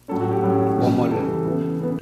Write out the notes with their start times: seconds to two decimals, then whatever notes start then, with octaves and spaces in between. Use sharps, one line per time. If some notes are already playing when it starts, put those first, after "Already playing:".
0.08 A2 F#3 C#4 A4
0.21 F#4
0.31 G4
0.43 A2 F#3 C#4
0.78 C#3 E3 G3
1.11 C#3 E3 G3 A4
1.45 C#3 E3 B3
1.80 C#3 E3 B3